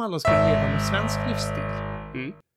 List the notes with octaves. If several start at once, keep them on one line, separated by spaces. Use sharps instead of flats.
G#1 E5